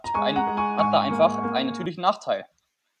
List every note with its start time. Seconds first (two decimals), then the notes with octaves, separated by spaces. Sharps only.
0.04 A#5
0.14 G#3 G#5 C#6
0.36 F#5 A#5
0.47 G#3
0.57 G#5 C#6
0.78 G#2 G#5 C#6
1.11 A#3
1.44 A#3